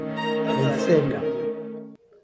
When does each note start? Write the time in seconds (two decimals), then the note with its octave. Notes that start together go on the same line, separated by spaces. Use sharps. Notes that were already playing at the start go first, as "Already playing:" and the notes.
Already playing: D#3 A3 C#4
0.17 A#5
0.47 A#5
0.77 C5
1.22 A#4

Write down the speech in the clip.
trata de hacer un cambio.